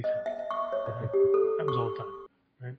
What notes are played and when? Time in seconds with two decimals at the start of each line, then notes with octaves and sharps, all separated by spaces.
0.04 D#5
0.26 E5
0.51 C#6
0.72 C#5
0.86 D5
1.13 G4
1.34 A4
1.68 C#6